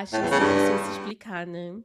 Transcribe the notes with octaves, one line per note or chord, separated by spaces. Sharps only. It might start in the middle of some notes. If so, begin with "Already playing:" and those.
A2
E2
C#3
G2